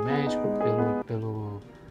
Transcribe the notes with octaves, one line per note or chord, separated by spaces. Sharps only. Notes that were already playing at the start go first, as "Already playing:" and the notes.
Already playing: G#4
B3
D#4
G#3
G#4
B3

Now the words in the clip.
médico, pelo, pelo,